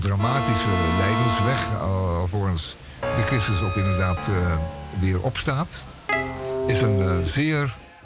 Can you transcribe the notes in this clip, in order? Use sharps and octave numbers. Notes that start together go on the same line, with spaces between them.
A3 A#3 E4 F4
B1 C#5 D#6
D2
C3 G#4 E5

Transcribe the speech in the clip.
dramatische lijdensweg. Alvorens de Christus ook inderdaad uh, weer opstaat. Is een uh, zeer,